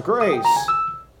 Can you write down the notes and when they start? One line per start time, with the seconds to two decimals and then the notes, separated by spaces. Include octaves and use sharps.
0.21 D#6
0.33 G5
0.45 A#5
0.56 G#5
0.68 E6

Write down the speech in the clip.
grace.